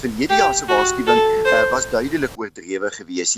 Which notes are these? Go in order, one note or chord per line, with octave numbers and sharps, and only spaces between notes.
G4
F#4
A4
C5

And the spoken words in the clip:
Verlede jaar se waarskuwing uh was duidelik oordrewe geweest.